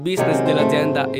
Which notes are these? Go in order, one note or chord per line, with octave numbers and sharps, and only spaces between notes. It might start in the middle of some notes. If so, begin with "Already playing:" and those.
C3 D#3 F#3 G#3 C#4 G#4
C4 C5
C4 C5
A3 C4 C5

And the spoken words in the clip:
business dell'azienda è